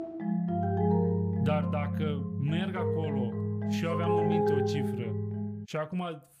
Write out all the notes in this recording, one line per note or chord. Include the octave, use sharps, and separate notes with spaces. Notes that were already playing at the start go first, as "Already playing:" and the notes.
Already playing: E4 E5
F3 G#3
G2 F4 F5
G4 G5
F3 G#3 G#4 G#5
A#4 A#5
G2
F3 G#3
G2 C5 C6
F3 G#3
G#2
E3 G#3
G#2 A#4 A#5
E3 G#3
G#2
E3 G#3
G#2 C5 C6
G#4 G#5
E3 G#3 G4 G5
G#4 G#5
G#2 G4 G5
E3 G#3
G#2
E3 G#3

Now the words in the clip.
Dar dacă merg acolo și eu aveam în minte o cifră și acum,